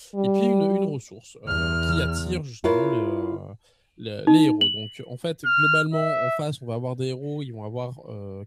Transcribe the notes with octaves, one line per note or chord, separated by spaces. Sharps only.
G3
E2 F6
E4 F4 A#4 B4 C#5
D#4
F#7
F6
E5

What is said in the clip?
et puis une, une ressource euh, qui attire justement les, euh, les, héros. Donc en fait, globalement, en face, on va avoir des héros, ils vont avoir euh,